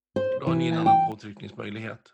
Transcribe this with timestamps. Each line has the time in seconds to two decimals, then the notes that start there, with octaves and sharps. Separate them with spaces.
0.16 C5
0.47 E3
0.86 G5